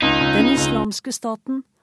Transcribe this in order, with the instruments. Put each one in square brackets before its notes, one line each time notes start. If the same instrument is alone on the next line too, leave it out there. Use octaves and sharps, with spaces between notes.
[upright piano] C#2 [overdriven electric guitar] D#4
[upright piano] C#2
C#3
C#2